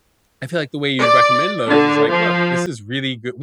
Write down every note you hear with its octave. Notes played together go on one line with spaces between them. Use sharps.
D5
D3
F3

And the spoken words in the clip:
I feel like the way you'd recommend those is like, look, this is really good.